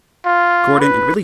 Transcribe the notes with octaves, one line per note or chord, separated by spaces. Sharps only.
F4
B4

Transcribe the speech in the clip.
Gordon, it really